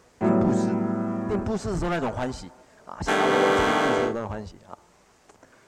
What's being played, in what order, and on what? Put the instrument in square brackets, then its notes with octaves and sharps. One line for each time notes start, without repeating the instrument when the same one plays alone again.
[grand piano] A2 F#3 G3 B3
[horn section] G2 D#3 E3 G3 A3 B3